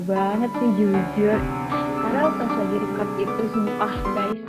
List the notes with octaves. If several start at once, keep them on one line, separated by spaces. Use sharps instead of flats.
G3 B5
D4
D2
C3
D4 D6
E6
G3
D6
D4 D6
G3
B3 D6
E6
B3
D6
G3 C6
E6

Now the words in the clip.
banget sih jujur. Karena pas lagi record itu sumpah guys,